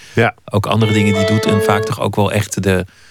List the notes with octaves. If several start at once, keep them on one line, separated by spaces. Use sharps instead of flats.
A4
E5
A3 C#5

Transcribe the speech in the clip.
Ja. ook andere dingen die doet. En vaak toch ook wel echt de